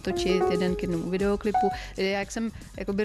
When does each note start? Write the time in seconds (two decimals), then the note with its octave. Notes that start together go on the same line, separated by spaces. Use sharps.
0.10 F4
0.29 G#4
0.41 F#4
0.47 G#4
1.54 F#5